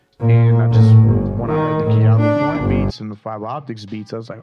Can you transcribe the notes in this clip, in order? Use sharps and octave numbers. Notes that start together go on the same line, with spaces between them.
A#2
A2
G1
D#3
A2
D4
G1